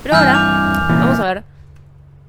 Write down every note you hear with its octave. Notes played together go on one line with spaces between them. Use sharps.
G2 E3 G#5 F6 G6
D6 F7
C2 A#2 E3